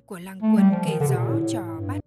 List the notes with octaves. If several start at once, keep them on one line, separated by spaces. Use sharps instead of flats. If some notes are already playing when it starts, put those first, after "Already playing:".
A3
G3
F3
D#3
D3
C3
A#2
A2
G2